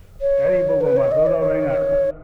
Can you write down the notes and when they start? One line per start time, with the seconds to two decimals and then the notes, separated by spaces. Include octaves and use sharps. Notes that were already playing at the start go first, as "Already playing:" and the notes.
0.21 C#5
0.81 B4
0.97 C#5
1.12 D#5
1.27 C#5
1.41 C#5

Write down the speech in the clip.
အဲ့ဒီပုဂ္ဂိုလ်မှာသောသောပိုင်းက